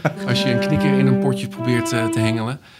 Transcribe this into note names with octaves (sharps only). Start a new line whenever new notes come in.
G3
E4